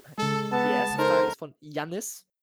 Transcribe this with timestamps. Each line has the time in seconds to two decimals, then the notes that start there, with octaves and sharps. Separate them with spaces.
0.18 C#3 G#3 A4
0.52 B3 A5
0.98 D#4 A4 A#4 C5